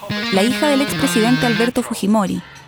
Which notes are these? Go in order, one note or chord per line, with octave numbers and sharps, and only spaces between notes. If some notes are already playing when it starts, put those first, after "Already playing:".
G#3
A#3
G#3
G#3
F3
D#3
F3
D#3
F3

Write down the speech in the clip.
la hija del expresidente Alberto Fujimori,